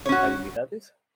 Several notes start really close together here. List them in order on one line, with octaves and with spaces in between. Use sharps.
C#5 C#4 F#4